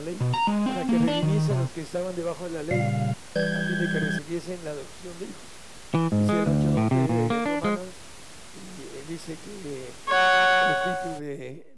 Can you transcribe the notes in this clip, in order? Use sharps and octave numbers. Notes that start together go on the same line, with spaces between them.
B2
A#5
G#3
C4
A#3
D4
D#3
C3
A#2 C#3 G3 F5
E3 G3 G6 G#6
E3
G#2
G#3
D2
A2
C3
A#2
A#3
D4
G#3
C#5 F#5